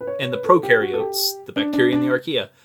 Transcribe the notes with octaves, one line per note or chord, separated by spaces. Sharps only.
B4
C#5
C#5
B4
A4
G4
F#4
A4
G4
D4
D4
D4